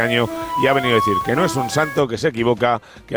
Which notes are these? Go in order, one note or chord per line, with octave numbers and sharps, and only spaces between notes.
E5
E4
B5
F5
C#6
G5
E4
G5
C#5